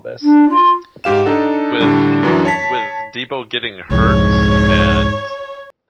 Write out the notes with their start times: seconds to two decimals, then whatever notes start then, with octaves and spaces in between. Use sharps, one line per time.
0.21 D4
0.49 F4
1.04 G#2 G4 F5 E7
1.25 D4 D#4 A4 F#5
1.80 A2 D3 G3 D4
2.23 F#2 E3 F#3 D4
2.45 C#5 A5 B6
3.91 C2 F2 G#2 C#5